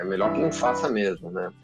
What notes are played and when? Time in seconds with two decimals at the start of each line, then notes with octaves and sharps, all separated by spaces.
0.21 G2 E3 E5
0.66 B4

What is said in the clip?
É melhor que não faça mesmo, né?